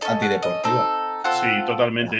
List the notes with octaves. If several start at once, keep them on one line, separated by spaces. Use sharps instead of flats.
C#4 A4 D#5
F#5
D#5
C4 D#4 A4
C4 F4 A4 F#5